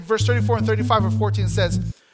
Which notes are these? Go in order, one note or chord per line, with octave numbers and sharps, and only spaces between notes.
G#2
G#3
G#2 A3
B3
G#2 A3
A1
F#3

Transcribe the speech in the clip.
Verse 34 and 35 of 14 says,